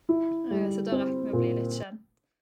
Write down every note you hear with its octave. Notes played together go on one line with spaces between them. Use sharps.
E4
G3
C4
A#2